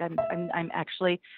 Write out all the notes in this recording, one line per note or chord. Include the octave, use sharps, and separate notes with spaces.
E5